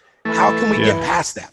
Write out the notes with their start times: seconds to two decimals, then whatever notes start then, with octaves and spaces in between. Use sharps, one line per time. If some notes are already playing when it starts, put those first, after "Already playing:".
0.25 E3 A3
0.70 E3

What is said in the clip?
How can we Yeah. get past that?